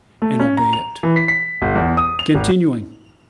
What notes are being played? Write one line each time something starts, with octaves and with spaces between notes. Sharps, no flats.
A3
C#4
A#5
F7
E3
B6
B6
G1
E2
D#6
F7
G#1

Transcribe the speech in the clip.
and obey it. Continuing.